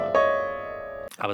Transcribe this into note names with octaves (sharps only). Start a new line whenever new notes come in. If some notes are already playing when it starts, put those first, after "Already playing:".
Already playing: F3 G#3 D5 E5
C#5 D#5